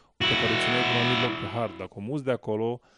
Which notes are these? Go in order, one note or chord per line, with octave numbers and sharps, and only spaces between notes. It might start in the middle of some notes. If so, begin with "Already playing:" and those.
E4 F#4